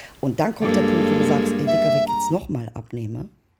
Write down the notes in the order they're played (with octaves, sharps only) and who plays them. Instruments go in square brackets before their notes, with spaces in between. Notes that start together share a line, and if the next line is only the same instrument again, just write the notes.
[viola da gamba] G2 G#3 A#3 [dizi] A4
[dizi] E5
A#5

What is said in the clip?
Und dann kommt der Punkt, wo du sagst, ey Dicker, wenn ich jetzt nochmal abnehme,